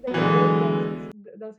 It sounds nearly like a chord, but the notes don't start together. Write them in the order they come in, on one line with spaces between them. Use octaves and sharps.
B3 F#3 E3 D3 G#3